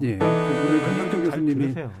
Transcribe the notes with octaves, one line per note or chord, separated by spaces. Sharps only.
E3 B3 D4 D#4 A4 D#5